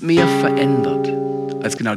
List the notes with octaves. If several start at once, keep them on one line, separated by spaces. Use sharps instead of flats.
C#3 G3